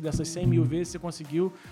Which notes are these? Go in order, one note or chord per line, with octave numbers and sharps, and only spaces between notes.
E3
B2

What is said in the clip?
dessas 100 mil vezes você conseguiu